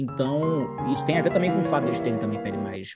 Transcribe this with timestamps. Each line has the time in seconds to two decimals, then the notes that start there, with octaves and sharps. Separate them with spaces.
0.08 C#3 E6
0.25 A#5
0.43 G3 A#3 C6
0.60 A#5
0.78 C#3 G#5
0.96 G5
1.13 G3 A#3 F5
1.31 E5
1.47 E3 F5
1.65 C#5
1.82 G3 A#3 C#5
1.93 F5
2.00 E5
2.17 E3 F5
2.35 F5
2.52 G3 A#3 G5